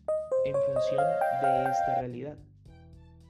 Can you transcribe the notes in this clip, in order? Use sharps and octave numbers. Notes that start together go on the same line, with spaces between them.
D#5
C5
C#5
D#5
F5
G5
F5
G5